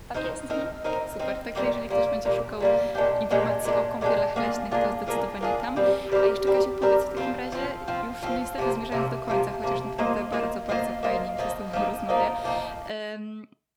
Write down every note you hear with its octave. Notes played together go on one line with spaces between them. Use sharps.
C4 D#4 A#4
C4 D#4 A#4
C4 D#4 A#4
C4 D#4 A#4
A#2 G3 A#3
A#2 G3 A#3
A#2 G3 A#3
A#2 G3 A#3
A#2 G#3 D4 G4
A#2 G#3 D4 G4
A#2 G#3 D4 G4
A#2 G#3 D4 G4
A#3 D4 F4 G#4
A#3 D4 F4 G#4
A#3 D4 F4 G#4
A#3 D4 F4 G#4
G3 C4 G4 A#4
G3 C4 G4 A#4
G3 C4 G4 A#4
G3 C4 G4 A#4
F3 C4 F4
F3 C4 F4
F3 C4 F4
F3 C4 F4
C3 F3 A#3
C3 F3 A#3
C3 F3 A#3
C3 F3 A#3
A#3 F4 C5 D#5
A#3 F4 C5 D#5
A#3 F4 C5 D#5
A#3 F4 C5 D#5
F3 A#3 D#4
F3 A#3 D#4
F3 A#3 D#4
F3 A#3 D#4